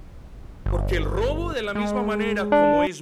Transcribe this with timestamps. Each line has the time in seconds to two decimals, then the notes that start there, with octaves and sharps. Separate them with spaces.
0.66 G1
1.75 G#3
2.52 D4